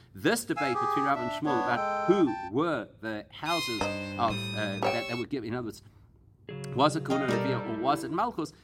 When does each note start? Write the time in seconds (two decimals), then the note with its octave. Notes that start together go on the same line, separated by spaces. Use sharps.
0.57 F5 G#5 E6
0.74 G4 G#4
1.15 D4 E5
1.46 B3 D4 C#5
1.76 G#3 A4 G5
2.27 G5 A5
3.45 C6 D#6
3.81 G2 D#4 C5
4.30 A2 G3 D#6
4.83 G4 C#5 G5 C#6 E6
6.49 C#3 F#3 G#4
7.10 D#5 F5 G5
7.28 B2 G3 D4 A4 A#4 D5
7.64 E4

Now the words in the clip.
This debate between Rabbi and Shmuel about who were the houses of uh, that, that were given, in other words, was it Kahuna Levia or was it Malchus?